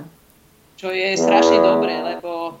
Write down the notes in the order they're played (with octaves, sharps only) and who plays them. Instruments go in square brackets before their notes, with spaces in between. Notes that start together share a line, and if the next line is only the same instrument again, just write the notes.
[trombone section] E2